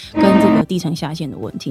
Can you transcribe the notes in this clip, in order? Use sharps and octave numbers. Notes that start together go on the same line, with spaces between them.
A2 A3 C4 D#4